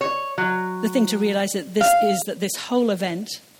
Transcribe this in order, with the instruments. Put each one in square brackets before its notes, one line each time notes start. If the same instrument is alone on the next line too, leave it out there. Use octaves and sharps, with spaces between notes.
[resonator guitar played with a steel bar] C#5
F#3
F5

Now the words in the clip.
The thing to realize that this is that this whole event,